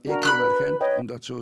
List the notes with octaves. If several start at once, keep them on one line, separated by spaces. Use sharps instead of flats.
D4 F#4 A#4
B5 F6 F#6
B4
B4 C#5 D#5 G5